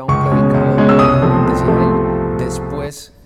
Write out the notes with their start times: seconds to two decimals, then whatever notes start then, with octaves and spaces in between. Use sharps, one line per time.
0.08 C#2 C#6
0.31 B2 G#3 C#4
0.54 C#2
0.77 B2 G#3 C#4
0.89 E6
0.99 C2 D#6
1.22 C3 F3 A3 C4
1.44 C2
1.67 C3 F3 A3 C4